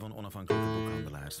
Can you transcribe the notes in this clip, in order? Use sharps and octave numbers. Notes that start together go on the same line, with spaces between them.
A2